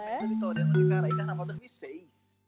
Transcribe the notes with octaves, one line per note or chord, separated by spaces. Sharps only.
A3
D#3
F#4
E6